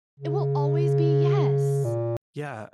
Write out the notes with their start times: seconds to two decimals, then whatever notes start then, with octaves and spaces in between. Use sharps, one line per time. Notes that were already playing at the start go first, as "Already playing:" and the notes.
0.20 C#3
1.85 A#2